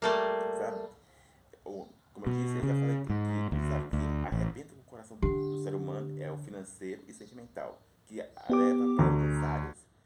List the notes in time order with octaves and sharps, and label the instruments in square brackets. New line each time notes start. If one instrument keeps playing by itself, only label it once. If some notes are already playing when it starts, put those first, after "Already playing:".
[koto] G3 A3 A#3
[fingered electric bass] B2
C#3
G#2
D2
D2
A1
[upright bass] D3 [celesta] G4
[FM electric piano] B3 G4 D6
[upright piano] D2 [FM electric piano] A#5